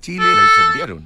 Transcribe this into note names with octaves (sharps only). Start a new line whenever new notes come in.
A4